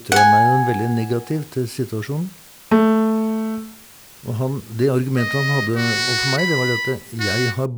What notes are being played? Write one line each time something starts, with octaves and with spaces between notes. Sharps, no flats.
F#5 G#5
A3
D#5
F#4
B5
F#4